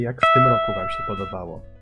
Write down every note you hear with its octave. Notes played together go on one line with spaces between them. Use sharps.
E5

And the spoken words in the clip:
jak w tym roku wam się podobało